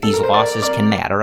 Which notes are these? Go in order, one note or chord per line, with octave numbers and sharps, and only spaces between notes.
A4
A#4
C5
A#4 D5
A#4 D5